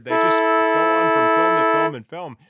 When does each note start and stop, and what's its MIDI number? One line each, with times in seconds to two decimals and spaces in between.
0.10 1.86 64
0.10 1.86 69